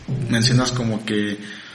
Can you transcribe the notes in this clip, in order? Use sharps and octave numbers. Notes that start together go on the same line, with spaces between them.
B2
A#2
B2
C3
B2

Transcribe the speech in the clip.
Mencionas como que